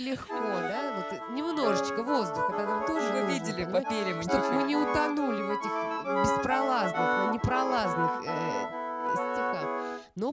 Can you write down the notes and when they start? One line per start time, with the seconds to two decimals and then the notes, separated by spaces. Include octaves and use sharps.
0.29 B3 E4 G#4 A5
0.40 G#5
0.51 G#5
0.63 F#5
0.73 D4 A4 E5
1.17 A3 E4 A4
1.55 E5
1.62 C#4 G#4 D5
1.84 C#5
2.06 A3 D4 A4 B4
2.21 A4
2.36 B4
2.51 A3 D4 G#4 A4
2.65 B4
2.80 C#5
2.95 D4 G#4 E5
3.39 B3 E4 A4
3.83 A3 D4 A4 G#5
4.05 E5
4.27 C#4 E4 G#4 F#5
4.43 A5
4.57 A5
4.72 B3 D4 G#4 B5
4.87 C#6
5.01 D6
5.16 C#4 G#5
5.21 G#4
5.28 D6
5.38 C#6
5.49 B5
5.60 A3 E4 A4 C#6
5.75 D6
5.90 E6
6.04 C#4 G#4 D6
6.16 B5
6.27 B5
6.38 G#5
6.49 A3 D4 A4 F#5
6.60 E5
6.71 D5
6.83 E5
6.93 B3 D4 F#4 A4 F#5
7.37 A3 E4 G#4 E5
7.53 D5
7.68 C#5
7.82 B3 F#4 A4 C#5
7.97 B4
8.26 B3 D4 A4 E5
8.71 B3 E4 A4
9.03 B4
9.15 B3 F#4 A4 C#5
9.59 B3 E4 G#4